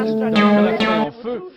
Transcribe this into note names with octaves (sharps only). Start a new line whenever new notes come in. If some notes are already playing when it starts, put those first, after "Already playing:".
Already playing: A3
G#3
A3
A3